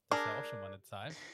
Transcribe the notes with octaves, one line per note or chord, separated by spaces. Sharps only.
D4 G#4 A#4